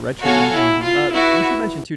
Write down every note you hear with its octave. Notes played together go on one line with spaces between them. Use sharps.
B3 F#4 A4 C#5 F5 G#5
E4
F4
E4 F#4 B4 E5